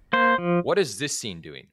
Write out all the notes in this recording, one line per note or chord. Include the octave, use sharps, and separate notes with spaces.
A#3 C5
F3